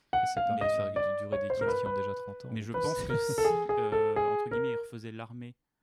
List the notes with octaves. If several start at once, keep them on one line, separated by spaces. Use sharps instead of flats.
F#5
F5
D#5
D5
C#5
C5
A#4
B4
B4
B4
A#4
A4
G#4
G#4
A4
G#4
A#4